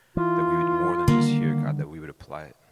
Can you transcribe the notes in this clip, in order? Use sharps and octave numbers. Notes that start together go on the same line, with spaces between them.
E3 F4
D3 D#3 G3 A#3